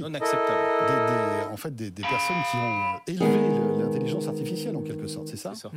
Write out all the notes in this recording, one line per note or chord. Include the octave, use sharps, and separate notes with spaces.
E4 A4 A#4 D#5
F5 B5
D#3 G#3 B3 G#4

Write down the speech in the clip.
non acceptables. Des, des- en fait, des, des personnes qui ont euh, élevé le- l'intelligence artificielle en quelque sorte, c'est ça, C'est ça.